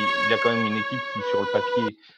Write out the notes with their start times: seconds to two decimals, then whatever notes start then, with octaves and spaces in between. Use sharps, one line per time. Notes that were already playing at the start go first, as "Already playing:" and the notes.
Already playing: C#5
0.70 C#5
1.21 B4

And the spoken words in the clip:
il, il a quand même une équipe qui, sur le papier,